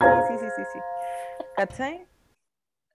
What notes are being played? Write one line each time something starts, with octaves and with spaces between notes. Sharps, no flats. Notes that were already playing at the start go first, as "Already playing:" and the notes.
G#4 C5 F5 A#5 G#6